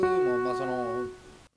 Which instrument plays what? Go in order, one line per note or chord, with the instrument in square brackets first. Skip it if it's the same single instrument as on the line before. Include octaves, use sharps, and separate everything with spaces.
[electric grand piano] F#4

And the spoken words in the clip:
もまあその、